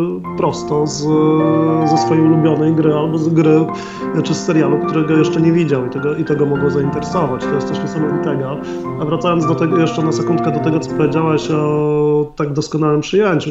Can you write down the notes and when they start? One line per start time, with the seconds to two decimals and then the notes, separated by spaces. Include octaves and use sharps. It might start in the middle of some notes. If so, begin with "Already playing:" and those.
0.24 F2 C6
0.53 F3 A#3
0.82 G2
1.11 D3 F3 C4
1.39 A#2 D5
1.54 D5
1.67 A#3
1.81 G5
1.96 A#2 A#5
2.25 A#3
2.54 A#2
2.82 G3 C4
3.11 A#2
3.40 G3 A#3
3.68 G2 C6
3.97 G3 C4
4.26 G2
4.54 F3 A#3
4.83 G2 D6
5.11 D3 F3
5.41 G2
5.69 G3 C4
5.98 G2 F6
6.26 G3 C4 G6
6.55 F2 F6
6.83 D3 A#3
7.12 G2 D6
7.41 G3 C4
7.71 G2
7.98 D3 F3 C4
8.28 G2
8.55 F3 C4
8.84 C3 C6
9.13 A#3
9.41 C3 D6
9.71 A#3 D6
10.00 A#2
10.28 A#3
10.56 C3
10.85 F3 C4
11.13 A#2 A#5
11.43 F3 C4